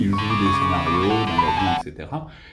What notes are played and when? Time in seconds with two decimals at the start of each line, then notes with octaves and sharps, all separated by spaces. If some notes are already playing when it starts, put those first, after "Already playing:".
0.13 C#6
0.18 D3
0.29 C#3 D6
0.46 C#6
0.54 D6
0.62 C#6
0.70 D6
0.78 C#6
0.87 D6
0.94 B2 C#6
1.03 C#3
1.10 D3 F#5
1.27 D3
1.38 B5
1.43 B2 A5
1.57 D3 G#5
1.66 F#5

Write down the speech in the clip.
Ils jouent des scénarios d'invasion, etc.